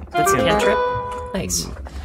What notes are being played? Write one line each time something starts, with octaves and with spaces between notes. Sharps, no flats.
F4
G4
C4
G#3
B4